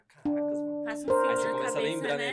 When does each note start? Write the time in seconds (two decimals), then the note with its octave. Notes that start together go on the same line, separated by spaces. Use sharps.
0.25 D4
1.08 A#4 C5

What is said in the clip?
caracas, mano. Passa um filme Aí você na começa cabeça, a lembrar, né?